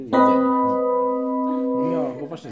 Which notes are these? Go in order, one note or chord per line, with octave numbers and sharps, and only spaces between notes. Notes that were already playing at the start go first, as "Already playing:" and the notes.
C4 B4 D#5 B5